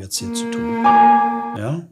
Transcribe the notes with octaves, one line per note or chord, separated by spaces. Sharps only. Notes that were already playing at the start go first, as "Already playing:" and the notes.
A#3
G#5 D6